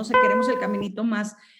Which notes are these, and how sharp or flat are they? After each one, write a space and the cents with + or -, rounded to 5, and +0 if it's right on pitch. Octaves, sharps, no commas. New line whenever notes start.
B4 +40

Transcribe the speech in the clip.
O sea, queremos el caminito más,